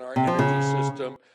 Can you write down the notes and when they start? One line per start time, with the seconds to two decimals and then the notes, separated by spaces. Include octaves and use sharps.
0.16 C3
0.27 F3
0.39 C#3